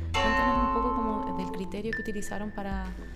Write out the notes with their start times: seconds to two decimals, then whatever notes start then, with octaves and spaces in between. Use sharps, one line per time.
0.14 C4 F#4 A4 C#5